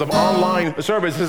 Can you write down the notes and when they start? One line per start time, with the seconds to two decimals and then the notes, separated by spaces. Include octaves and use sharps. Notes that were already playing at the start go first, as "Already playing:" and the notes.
0.11 D#3 G#3 B3 D#4 A5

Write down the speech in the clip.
of online services.